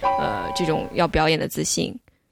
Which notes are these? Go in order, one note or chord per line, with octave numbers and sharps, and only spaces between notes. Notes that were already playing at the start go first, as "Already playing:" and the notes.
C#5 G5 B5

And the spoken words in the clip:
呃，这种要表演的自信。